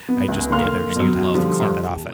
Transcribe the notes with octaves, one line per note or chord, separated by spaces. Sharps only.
B3
C#2
D3 A#3 F5 C6 F6
B2 F#3
D3 F3 G3